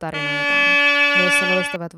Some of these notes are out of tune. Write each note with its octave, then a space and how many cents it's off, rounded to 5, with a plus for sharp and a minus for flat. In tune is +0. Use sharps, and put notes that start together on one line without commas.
D4 -35